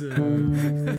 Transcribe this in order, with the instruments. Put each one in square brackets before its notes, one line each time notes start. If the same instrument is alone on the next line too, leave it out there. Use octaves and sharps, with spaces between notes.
[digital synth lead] D3